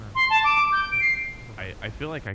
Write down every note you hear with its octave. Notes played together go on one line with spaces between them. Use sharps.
C6
A5
D6
G6
D7
C7